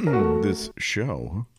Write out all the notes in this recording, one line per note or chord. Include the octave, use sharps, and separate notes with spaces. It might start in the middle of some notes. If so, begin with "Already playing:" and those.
A#4
F#4
A3